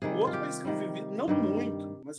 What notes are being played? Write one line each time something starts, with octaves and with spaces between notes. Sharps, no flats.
C3 D#3 G3 G#4
F4
G4
C3 D#3 G3
G2 D#3 G3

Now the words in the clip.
O outro país que eu vivi, não muito, mas